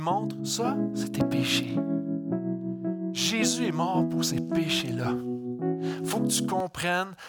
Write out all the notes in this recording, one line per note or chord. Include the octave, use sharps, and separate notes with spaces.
C#3 G#3 E4
B2 G#3 C#4 E4
B2 F#3 C#4 E4
E3 G#3 C#4 E4
B2 F#3 E4
F#3 E4
E3 B3 E4
E3 B3 E4
F#3 E4
B2 B3 F#4
E3 C#4 F#4
C#3 G#3 B3 E4